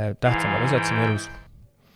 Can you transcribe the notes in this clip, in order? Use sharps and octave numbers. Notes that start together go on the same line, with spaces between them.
G#2 E3 F5
G5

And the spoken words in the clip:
tähtsamad asjad siin elus.